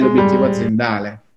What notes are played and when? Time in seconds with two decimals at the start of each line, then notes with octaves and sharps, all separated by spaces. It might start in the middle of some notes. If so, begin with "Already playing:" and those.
Already playing: G#3
0.18 G3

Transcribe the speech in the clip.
l'obiettivo aziendale.